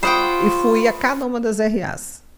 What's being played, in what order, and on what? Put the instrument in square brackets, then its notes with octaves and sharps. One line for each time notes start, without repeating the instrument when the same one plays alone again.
[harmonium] F4 [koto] C5 F#5 G5 [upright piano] B5 C#6 D#6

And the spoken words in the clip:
E fui a cada uma das RAs.